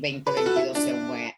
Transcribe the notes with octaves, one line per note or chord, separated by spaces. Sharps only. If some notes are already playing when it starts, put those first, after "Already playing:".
B4
A4
F#4
E4
D4